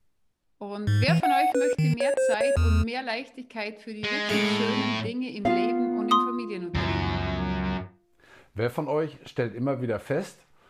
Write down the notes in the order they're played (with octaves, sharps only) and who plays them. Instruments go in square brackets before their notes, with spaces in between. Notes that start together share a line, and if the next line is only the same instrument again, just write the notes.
[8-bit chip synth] G#2
E3
F#5
B4
D#3
C#5
C5
C#5
E2
[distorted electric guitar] G#3
[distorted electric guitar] A2 [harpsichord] G#3
[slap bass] B3 [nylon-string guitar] F4 F5
[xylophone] C6 D#6
[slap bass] C#2 B2 F3 [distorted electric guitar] F#2